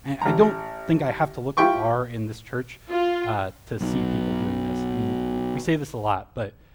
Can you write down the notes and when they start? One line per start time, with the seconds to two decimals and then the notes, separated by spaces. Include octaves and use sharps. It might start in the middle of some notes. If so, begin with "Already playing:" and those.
0.22 A1 A#5
1.57 E4 F4 G4 G5 C#6 D6
2.90 F4
3.81 B1 B2